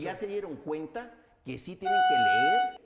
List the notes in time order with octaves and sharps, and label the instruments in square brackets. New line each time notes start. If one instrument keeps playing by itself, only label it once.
[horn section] F#5